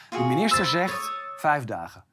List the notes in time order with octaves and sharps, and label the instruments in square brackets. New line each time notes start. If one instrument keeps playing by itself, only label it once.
[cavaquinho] F4 F#4 G#4
[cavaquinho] C5 B5 [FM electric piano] E6 A6
[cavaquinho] C#5 D#6